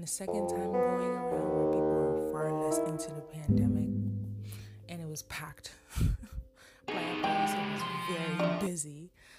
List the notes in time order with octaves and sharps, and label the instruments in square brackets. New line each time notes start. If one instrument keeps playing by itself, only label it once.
[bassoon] F2
B3
D#2
D#3
E4
[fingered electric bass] G#2 G3 B3
[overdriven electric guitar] B3 D#4 [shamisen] G#4
[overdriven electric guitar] G#3 G4 [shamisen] G5
[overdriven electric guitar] F3 C6
[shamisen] D4 E5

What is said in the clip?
the second time going around where people were far less into the pandemic and it was packed. Playa Paraiso was very busy.